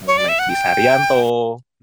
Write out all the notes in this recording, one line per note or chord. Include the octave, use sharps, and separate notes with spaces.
C#5
D5
E5
F#5
G5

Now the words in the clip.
Naik bis Haryanto